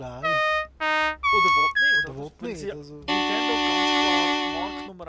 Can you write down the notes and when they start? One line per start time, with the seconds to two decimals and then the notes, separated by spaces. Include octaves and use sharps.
0.24 D#5
0.81 D#4
1.25 C#6
1.77 G#6
3.08 D4 F#4